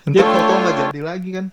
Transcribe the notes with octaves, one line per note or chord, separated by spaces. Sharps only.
A3 D4 F4 A4 C#5 G5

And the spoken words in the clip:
Ntar Jadi, Toto nggak jadi lagi kan.